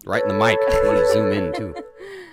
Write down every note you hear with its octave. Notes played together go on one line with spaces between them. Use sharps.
A4 B4 C#5